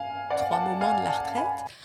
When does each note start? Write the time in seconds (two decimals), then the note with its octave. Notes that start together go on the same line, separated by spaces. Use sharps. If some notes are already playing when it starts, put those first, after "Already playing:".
Already playing: F5 G#5
0.30 D5 F#5
0.52 F#5 A5
0.81 F5 G#5
1.08 F#5 A5
1.37 G#5 B5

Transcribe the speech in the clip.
trois moments de la retraite,